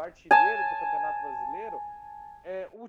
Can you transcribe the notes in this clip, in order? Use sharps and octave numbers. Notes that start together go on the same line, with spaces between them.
G#5 A5